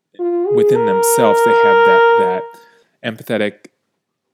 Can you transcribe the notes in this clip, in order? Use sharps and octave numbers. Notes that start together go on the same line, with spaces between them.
F4
G#4
A#4